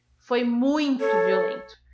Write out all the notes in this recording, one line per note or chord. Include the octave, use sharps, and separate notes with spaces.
A4 C#5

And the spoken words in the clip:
foi muito violento.